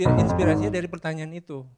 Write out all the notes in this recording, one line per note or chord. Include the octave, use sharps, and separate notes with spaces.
B1 B2
A1 A2
F2
G#1 G#2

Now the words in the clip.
inspirasinya dari pertanyaan itu.